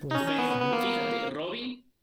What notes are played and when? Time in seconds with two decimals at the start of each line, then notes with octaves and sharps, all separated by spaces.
0.11 D#4
0.15 C#4
0.26 C#4
0.38 B3
0.50 B3
0.61 B3
0.73 A#3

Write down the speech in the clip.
Pues fíjate, Robin,